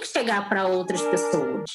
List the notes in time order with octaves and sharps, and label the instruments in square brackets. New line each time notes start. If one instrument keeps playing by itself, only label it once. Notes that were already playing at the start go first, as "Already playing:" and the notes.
[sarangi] G#5
[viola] D4 A#4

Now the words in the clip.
que chegar para outras pessoas,